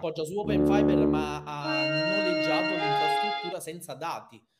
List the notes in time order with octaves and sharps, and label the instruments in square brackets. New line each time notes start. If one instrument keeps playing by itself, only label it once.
[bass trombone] D2
[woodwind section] D#4 [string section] F6
[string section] G#4 F5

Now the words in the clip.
si appoggia su Open Fiber, ma ha noleggiato l'infrastruttura senza dati.